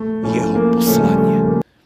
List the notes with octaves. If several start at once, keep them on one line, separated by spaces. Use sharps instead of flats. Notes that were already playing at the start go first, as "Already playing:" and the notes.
Already playing: A3
F3 A3 C#4 E4
A3
A#3
C#3 F3 A3 C#4
G3
A3
A#3